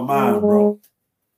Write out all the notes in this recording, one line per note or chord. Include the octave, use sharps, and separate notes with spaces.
G#3
G#3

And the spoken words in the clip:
mind, bro.